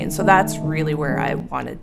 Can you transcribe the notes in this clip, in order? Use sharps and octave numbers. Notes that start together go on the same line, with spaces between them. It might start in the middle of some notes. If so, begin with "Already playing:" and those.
Already playing: D#3 A3 D#4
A3 D#4
D#3
G#3 C#4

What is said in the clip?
And so, that's really where I wanted